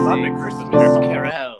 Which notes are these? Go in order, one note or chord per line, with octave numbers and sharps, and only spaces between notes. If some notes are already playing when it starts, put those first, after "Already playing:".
Already playing: D2 C3 F3 A3 C4
D2 C3 F3 A3 C4 D4 D5